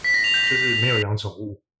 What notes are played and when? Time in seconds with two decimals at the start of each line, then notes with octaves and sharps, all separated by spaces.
0.04 B6
0.14 A#6
0.24 F7
0.34 G6
0.44 A#6